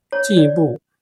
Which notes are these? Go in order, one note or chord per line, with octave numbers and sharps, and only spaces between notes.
C#5
D5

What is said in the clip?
进一步